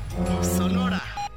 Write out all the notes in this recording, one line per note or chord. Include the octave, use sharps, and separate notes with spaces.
F2 F#3